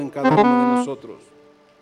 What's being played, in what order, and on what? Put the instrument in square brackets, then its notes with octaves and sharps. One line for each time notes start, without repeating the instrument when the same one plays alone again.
[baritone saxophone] C4
D#3
G#3
B3